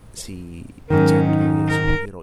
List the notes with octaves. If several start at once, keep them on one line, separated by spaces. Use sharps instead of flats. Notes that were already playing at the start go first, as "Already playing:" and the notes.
G#2 D#3 F#3 C#4 A#4
D#4
A#4